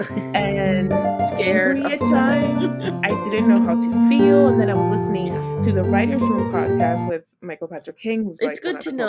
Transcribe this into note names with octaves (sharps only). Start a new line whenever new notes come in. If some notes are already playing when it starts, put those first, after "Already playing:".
Already playing: C5
C3
D2
G3
D4 D5
F5
C3 F5
D5
D4
D4
A#3 C5
C5
C3 D5
D5
D4
F3
D4 C5
A#3
A#3
A#3
A#2 G4
A#2
F3
D2
D3
G2
A#3 G4
A#3
C5
A#2 A#4
G4
A#2 G4
F5
F3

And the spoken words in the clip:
and Scared, angry at times. I didn't know how to feel. And then I was listening Yeah. to the Writers Room podcast with Michael Patrick King, who's It's like good to know.